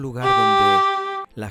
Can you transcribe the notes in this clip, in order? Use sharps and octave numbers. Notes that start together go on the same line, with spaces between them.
G4